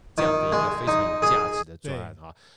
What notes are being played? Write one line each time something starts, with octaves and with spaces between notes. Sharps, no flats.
D#3
G#3
D#4
G#4